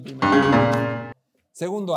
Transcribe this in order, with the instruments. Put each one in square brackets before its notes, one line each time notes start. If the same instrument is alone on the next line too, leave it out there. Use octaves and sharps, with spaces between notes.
[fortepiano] G2
C#3
C#3
A#2